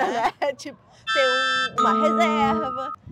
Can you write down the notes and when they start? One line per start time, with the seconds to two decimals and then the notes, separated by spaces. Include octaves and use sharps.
1.07 E6 G6 A6
1.78 A3 D#6 E6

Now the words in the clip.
É. né? Tipo, ter um- uma reserva.